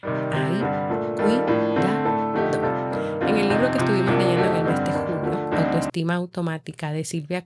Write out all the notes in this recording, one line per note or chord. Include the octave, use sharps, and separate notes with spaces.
C3 D#3 G3
C3 G3 C4 G4
G2 D3 G3
A#2 A3 D4
D#3 G3 A#3 F4 A4
A2 F3 A#3 D4
D3 A3 C4
A2 A3 D4 A4
F2 D3 A3 D#4 G4
C3 G3 C4 F4 A4
G2 D#3 A#3
F2 D3 G3 C4 F4
F2 C3 F3 C4 D#4
C3 F3 C4
C2 C3 F3 A#3 D4
F2 D3 A3 D#4 G4
G2 D3 G3 C4
D#2 D#3 G3 D4
D3 F3 A3 D4
D2 D3 G3 C4 D#4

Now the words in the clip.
ahí cuidado. En el libro que estuvimos leyendo en el mes de junio, Autoestima Automática de Silvia